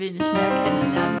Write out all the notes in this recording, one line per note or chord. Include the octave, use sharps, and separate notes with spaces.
D#4
G3
C4
D3
C#3
F3